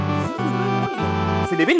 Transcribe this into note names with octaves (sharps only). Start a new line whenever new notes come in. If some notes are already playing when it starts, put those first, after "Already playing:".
Already playing: G2 D3 F#3
D4
E4
B2 G3 F#4
F#4
G4
G4
F#4
F#2 E3 A3 G4
G4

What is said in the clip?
po, weón. sí, weón, la- se le ven